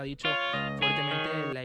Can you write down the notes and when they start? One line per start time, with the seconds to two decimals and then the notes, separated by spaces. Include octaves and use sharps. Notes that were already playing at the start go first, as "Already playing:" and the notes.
0.24 F4 C#5
0.53 C#2 D#5
0.82 G#4 C#5
1.11 D#3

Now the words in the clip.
ha dicho fuertemente la